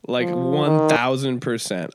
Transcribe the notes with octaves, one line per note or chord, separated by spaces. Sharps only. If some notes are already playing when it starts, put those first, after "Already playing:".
F3
D#3